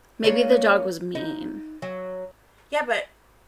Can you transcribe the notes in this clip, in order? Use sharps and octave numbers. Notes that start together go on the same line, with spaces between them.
A#3 C#4 D4
D#4
F#3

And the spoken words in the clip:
Maybe the dog was mean. yeah, but